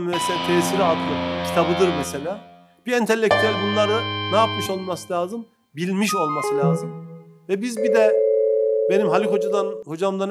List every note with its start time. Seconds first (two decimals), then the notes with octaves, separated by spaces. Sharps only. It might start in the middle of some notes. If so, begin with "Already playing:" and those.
0.13 F2 B5
3.31 G#2 D5 G5 C6
6.08 D#6
6.29 C6
6.44 G#4
6.62 E3
7.77 A4 C5 C#5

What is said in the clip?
müessesesinin tesiri adlı kitabıdır mesela. Bir entelektüel bunları ne yapmış olması lazım? Bilmiş olması lazım. Ve biz bir de benim Haluk Hoca'dan, hocamdan